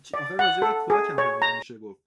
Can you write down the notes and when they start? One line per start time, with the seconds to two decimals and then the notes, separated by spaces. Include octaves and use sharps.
0.14 D5
0.39 F#5
0.62 A4
0.90 G#4
1.18 C#5
1.42 A#5